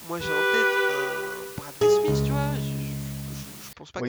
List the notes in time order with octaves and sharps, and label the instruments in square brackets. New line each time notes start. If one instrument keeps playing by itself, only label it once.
[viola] G4 B4
[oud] G#4
[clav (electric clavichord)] C#2